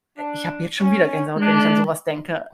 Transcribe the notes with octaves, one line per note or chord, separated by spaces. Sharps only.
D4
C#4
D4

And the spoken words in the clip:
ich habe jetzt schon wieder Gänsehaut, wenn ich an Mm. sowas denke.